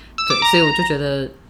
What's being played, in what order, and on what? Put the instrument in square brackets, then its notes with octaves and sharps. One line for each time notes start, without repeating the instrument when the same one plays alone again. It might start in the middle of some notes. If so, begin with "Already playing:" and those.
[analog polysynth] E6
D6
A#5